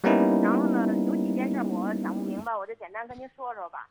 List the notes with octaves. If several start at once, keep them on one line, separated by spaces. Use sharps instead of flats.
G3 A#3 B3 C#4 D#4 E4